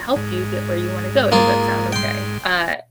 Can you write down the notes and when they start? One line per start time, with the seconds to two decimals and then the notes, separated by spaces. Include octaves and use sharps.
0.16 G#2
1.32 A#3 F4 G#4
1.92 G5 C6